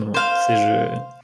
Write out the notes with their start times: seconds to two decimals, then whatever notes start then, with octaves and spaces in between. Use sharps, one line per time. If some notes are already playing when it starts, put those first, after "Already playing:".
0.14 C5 F5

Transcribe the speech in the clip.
moment. C'est je